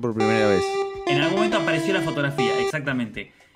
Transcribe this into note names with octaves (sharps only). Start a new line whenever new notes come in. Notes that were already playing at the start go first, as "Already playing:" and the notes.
G4
F4
E4
F4
E4
G4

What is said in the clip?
por primera vez. En algún momento apareció la fotografía, exactamente.